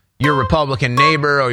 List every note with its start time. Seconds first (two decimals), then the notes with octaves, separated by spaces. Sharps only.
0.24 C5
0.97 C#5